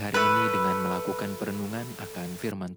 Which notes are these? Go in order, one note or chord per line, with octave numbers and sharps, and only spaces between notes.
A3 B4